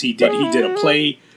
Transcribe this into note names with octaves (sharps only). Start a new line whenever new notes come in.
F#4
G#4
E4
F#4
G#4